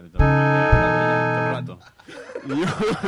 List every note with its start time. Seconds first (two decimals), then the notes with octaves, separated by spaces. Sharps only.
0.19 C#3 D#4 A4 G#5
0.72 B2 E3